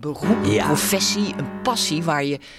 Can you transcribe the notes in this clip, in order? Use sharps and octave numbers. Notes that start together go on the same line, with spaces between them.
G2 G3 G#3 F#4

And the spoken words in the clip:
beroep, een professie, een passie waar je